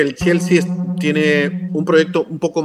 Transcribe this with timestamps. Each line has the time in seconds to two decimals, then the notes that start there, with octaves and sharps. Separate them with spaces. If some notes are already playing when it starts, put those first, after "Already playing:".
0.21 F3 F#3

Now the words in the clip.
el Chelsea tiene un proyecto un poco